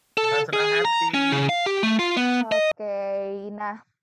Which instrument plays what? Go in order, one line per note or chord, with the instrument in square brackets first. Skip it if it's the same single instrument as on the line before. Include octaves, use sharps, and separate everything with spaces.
[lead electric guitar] A4
G#4
A#5
C#4
C#3
F5
G4
A3
F4
B3
D#5